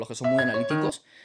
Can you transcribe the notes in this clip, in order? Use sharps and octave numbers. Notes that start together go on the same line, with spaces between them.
E5
G#6
C#5
D#3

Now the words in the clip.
los que son muy analíticos,